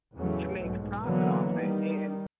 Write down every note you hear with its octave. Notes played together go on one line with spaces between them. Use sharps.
E2 A2 C#3 E3 F#3 A3
B1 G#2 B2
D3 E3 F#3 A#3 B3
D#3 G3